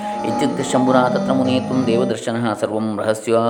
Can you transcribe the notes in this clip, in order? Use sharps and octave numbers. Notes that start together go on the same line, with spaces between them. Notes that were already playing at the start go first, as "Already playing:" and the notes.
Already playing: G#3
A#2
D4
A#2 B3 C#4
F3
A#3 C4
G#3
D#3 B3
G3
B3
G#2
G#2 A#3
D#3
B3
G3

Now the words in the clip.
ಇತ್ಯುಕ್ತ ಶಂಭುನಾ ತತ್ರ ಮುನೇತು ದೇವದರ್ಶನ ಸರ್ವಂ ರಹಸ್ಯ